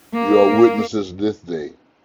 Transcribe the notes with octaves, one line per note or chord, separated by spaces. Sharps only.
A#3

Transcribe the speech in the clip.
You are witnesses this day